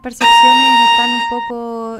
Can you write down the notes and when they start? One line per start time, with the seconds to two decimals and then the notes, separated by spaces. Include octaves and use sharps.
0.21 A#5